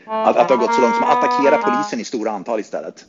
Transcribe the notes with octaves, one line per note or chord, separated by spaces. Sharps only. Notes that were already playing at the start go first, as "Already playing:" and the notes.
A3
F3
G3
A3
A#3
B3
A#3
G#3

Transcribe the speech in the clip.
Att, att det har gått så långt som att attackera polisen i stora antal istället